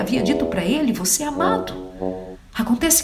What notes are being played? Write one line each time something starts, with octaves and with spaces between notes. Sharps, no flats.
E2
F#2
F#2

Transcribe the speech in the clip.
havia dito para ele: você é amado. Acontece